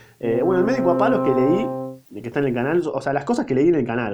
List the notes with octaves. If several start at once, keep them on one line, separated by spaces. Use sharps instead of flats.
C3 C4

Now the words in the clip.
Eh, bueno, el médico a palos que leí, eh, que está en el canal, o sea, las cosas que leí en el canal,